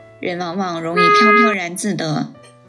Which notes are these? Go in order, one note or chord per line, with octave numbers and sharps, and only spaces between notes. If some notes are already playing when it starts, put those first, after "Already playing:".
G#4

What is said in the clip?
人往往容易飘飘然自得，